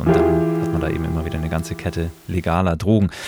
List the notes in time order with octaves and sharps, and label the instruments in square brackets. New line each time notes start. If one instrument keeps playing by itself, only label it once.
[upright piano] E3 F4 G4 G#4